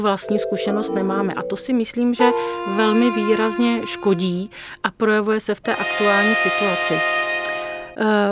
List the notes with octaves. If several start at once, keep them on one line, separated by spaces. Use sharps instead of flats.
G4 A4 B4 C5 E5
C#4 E4 A4 A#4 F#5 D6
F#3 B3 E4 A4 A#4 G5
B4 C#5
F4 A#4 A5 B5
G#2 C3 F4 D#5